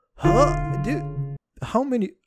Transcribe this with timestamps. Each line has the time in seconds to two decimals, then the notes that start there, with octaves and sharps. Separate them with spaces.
0.25 E1 D3 F4
0.70 C#3